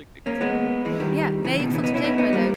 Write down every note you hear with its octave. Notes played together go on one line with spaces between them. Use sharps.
A#3 C#4
G#3 B3
E3 G#3
D#3 G3
C#3 E3
B2 D#3
C#3 E3
B3 D#4
C#4 E4
B3 D#4
B3 D#4
G3 A#3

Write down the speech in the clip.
Ik, ik, Ja, nee, ik vond hem zeker wel leuk.